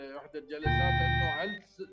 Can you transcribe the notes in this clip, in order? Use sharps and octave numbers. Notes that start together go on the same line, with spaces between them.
D2 A#2 G5 A#6